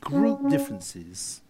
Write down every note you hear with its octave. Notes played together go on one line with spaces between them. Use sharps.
C#4
C#4